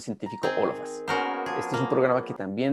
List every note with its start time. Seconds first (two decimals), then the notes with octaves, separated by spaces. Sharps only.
0.26 A#5
0.43 D#3 C4 G#4
1.08 A#3 B3 C#4 F#4 A#4 C5
1.46 F3 G#4
1.74 A#3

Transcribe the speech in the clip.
científico All of Us. Este es un programa que también